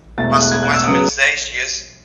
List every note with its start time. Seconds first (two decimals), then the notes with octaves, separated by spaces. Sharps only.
0.18 E1 E2 B2 A3 A6
0.42 F#6
0.51 G#6
0.63 F#6
0.74 E6
0.86 C#3 F#3 B3 D#6